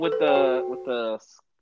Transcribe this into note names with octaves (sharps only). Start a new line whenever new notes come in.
A4
B4
C5
G5
F#4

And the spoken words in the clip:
with the with the